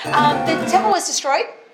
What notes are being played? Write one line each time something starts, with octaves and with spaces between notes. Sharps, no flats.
D#2 C#3 D#4 G#4 G#5 A5
D3 G3 A#3 B3 G#4
D2 C#3 F4 B4 G5
F3 G#3 B3 D4 F#4
A3 A#3 E4
A3 A#4